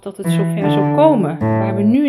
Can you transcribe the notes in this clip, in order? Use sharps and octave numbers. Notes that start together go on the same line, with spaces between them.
E3
D3
A2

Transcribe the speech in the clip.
dat het zover zou komen, waar we nu